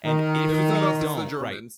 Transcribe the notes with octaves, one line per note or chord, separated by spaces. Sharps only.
D#3